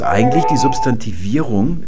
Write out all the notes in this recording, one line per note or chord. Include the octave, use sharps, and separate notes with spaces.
F5
B4
F#5
G#4
A5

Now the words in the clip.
eigentlich die Substantivierung